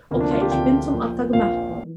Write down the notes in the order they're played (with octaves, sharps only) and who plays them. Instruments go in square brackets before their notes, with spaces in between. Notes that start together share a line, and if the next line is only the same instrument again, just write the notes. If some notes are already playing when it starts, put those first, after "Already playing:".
[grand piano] D2 C3 F3 A#3
D4
F4
G4
D2 C3 F3 G5
A#1 A#2 F3
A#1 A#2 F3 F5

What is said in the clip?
Okay, ich bin zum Opfer gemacht worden.